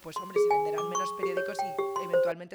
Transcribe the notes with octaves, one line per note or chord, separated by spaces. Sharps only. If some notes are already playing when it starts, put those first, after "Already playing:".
C6
G#4
G#5
D6
C#6
G4
C#5
G5
G4
C6
C5